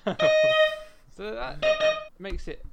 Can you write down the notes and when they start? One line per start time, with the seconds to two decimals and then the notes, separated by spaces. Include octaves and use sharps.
0.20 D#5
1.63 D#5
1.81 D#5